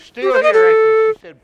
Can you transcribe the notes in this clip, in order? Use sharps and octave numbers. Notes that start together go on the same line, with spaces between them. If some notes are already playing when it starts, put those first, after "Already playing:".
G4
C5
D#5
A4